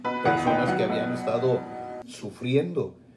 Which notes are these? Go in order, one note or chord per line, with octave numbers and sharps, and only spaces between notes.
B2 B4
E2 F#5
D#4 G5
F#3 F#5
B2